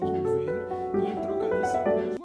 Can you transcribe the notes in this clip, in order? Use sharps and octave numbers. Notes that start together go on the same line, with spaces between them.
F#2 F#3 A3 F#4
A4
B4
F#4
G2 F#3 A3 G4
F#4
E4
G4
A4
B4
F#5
E5
G2 F#3 A3 D5